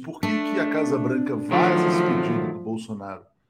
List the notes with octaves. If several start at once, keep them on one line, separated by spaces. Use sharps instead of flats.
A3 D4
D#3 F3 F#3 A3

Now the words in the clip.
Por que, que a Casa Branca vaza esse pedido do Bolsonaro